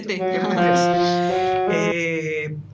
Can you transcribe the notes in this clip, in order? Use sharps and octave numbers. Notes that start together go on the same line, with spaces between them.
F#3
F3
F3
F#3
G#3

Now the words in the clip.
GPT. GPT-3. Eh,